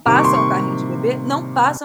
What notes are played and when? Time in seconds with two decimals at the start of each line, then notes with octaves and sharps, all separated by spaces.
0.06 C3 D#3 G3 A#3 D6
0.15 C#6
0.25 C6
0.34 C#6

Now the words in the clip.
passa um carrinho de bebê, não passa